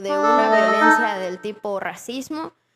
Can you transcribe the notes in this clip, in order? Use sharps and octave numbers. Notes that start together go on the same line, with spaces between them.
D4
A4
A3
D#5
A4
D#4